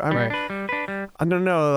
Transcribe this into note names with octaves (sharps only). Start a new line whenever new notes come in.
G3
D4 B4
G3
D4 B4
G3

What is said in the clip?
I'm right. I don't know.